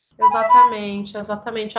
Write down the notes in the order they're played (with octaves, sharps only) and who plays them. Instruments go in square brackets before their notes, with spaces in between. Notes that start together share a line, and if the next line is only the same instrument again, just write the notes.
[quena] B5
G#5
E5
B5